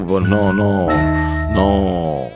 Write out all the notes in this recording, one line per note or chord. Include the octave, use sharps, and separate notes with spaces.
G2 F#6
D#2 D#4 E5 A5 E6 A#6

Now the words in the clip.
pues no, no, no,